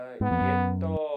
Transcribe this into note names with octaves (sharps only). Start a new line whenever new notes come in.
G#2 B3
F2
F#2